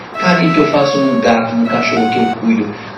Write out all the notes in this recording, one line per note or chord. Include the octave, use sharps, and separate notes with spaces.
E5
E5
C#5
E5
F#5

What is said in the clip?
Carinho que eu faço num gato, num cachorro que eu cuido,